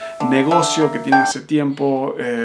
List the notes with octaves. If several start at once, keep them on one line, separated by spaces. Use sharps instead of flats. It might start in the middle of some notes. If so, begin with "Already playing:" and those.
Already playing: E5
D3
D3 E5
A#3
D3 G5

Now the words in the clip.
negocio que tiene hace tiempo, eh,